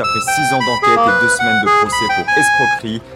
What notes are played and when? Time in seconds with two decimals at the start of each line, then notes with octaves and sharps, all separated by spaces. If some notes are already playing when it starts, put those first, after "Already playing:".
0.04 E6
0.27 G5
0.61 B5
0.83 G#4
0.96 A#3
1.08 B4
1.39 F#5
1.66 G#4
1.93 B5
2.09 G5
2.28 G#5